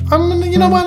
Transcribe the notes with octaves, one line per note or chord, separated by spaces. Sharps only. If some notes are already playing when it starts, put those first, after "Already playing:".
Already playing: F2 C3
G3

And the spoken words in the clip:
I'm. gonna- You know what?